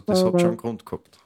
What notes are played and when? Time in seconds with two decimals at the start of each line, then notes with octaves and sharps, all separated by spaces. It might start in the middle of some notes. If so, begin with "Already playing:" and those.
0.08 G#3
0.13 F#3
0.33 F3